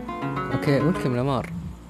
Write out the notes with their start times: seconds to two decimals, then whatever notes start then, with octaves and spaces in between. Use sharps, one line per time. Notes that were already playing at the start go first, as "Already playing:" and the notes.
Already playing: A3 B3
0.08 F4
0.22 C#3
0.36 F#3
0.51 C#4
0.66 D3
0.80 D3
0.95 G#3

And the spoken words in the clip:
okay welcome لمار